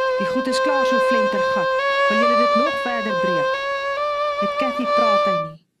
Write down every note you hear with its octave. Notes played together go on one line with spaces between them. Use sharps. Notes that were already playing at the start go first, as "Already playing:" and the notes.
Already playing: C5
C5
C5
C#5
D5
C#5
C5
C#5
D5
D5